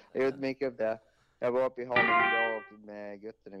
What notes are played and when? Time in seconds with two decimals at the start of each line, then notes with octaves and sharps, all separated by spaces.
1.96 G4
2.08 F4
2.19 G4